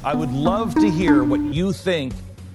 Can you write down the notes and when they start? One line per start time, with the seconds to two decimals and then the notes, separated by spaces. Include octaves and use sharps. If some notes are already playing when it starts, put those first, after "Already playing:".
0.14 B3
0.45 A#3
0.76 D#4
1.08 D4